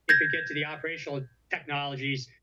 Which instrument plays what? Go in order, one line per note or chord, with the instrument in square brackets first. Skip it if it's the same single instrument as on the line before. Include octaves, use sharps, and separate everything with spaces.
[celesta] G6 G#6 A#6